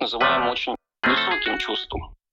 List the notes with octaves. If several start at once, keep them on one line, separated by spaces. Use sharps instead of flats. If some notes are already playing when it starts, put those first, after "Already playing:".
E2 C3 F3 A3 B4
A2 F3 A3 C4 G#4
A4
G#4
F#4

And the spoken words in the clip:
называемым очень высоким чувствам.